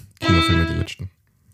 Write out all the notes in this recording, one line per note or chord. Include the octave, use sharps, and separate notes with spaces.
E4